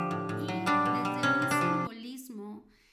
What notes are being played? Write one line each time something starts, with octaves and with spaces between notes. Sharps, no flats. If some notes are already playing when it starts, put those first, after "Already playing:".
Already playing: D3 F3 G4
A2
A2
F#3
G3 D4
B2
G3
C3 C#4
C3
D4
F3